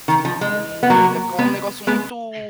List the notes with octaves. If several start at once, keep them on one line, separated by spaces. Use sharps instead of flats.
D#3
F3
G#3
B3
F#3 A#3
G#3 B3
G#3 B3